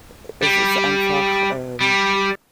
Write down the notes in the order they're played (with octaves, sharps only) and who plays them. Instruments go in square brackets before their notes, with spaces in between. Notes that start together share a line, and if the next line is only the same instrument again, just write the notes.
[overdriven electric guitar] G3
G3